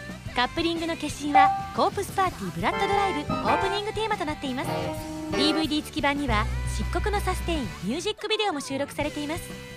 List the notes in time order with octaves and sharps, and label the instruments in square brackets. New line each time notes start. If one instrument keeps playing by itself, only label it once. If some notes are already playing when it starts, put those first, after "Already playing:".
[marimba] G5
[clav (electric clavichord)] G3 [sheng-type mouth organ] A4 C6
[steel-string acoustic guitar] C4 G#5 A#5 [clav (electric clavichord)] D#5 [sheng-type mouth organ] E6
[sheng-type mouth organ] F4 G5 [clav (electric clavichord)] G#4 A#4 B4 [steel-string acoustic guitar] F5 A5
[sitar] F2 D#3 A#3
D#4
G3 A3 F#4
[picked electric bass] B1